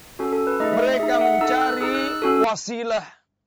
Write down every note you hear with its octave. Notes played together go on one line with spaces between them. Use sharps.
C#4 F#4 A4
A4
B4
A3 D#4 G#4 D#5
E5
D#4 G#4 E5
E5
F#5
D#4 A4 E6
F#6
D#4 G#4 E6
F#6
E6
C#4 F#4 A4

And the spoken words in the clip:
mereka mencari wasilah